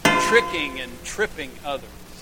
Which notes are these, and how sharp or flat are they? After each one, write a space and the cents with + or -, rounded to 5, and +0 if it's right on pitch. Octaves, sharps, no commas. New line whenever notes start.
F4 +0 C5 -40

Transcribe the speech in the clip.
tricking and tripping others.